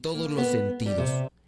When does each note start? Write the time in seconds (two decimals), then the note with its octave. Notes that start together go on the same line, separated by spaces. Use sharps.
0.14 A#3
0.38 B3
0.86 G3
0.98 C3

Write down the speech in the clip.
todos los sentidos.